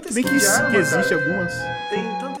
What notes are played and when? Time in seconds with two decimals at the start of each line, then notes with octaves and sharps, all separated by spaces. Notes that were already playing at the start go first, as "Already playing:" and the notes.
0.24 F2 C#3 F#3 C5
0.56 A#2
0.92 B4
1.29 E1 A#1 F2
1.63 G#5
1.96 F#3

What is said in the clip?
nem que, arma, que existe cara. algumas. Tem tanta